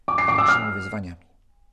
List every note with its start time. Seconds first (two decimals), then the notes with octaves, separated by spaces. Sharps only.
0.08 D6
0.18 C7
0.28 D6
0.38 E6
0.48 F6